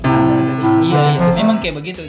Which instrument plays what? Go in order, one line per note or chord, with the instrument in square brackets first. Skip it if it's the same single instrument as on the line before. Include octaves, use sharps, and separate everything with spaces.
[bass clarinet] A2 [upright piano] C3
[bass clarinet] A2
D3
F3
A3